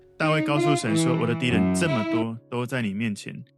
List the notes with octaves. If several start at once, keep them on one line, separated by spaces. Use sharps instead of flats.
D#4
F4
E3
F#2
E4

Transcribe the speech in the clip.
大卫告诉神说：“我的敌人这么多，都在你面前。”